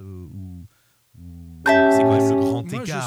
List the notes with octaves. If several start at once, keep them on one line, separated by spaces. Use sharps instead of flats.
C#4 G4 E5 A5 G6